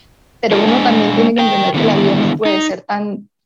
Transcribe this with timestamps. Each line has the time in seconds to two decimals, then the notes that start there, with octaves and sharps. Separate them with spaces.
0.51 D4 F4 A4 A#4
0.65 G#3 D4 D#5 F5 G#5
1.38 A#4 G5
1.74 D3 D#3 B3 E4
2.45 D#4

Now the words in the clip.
pero uno también tiene que entender que la vida no puede ser tan,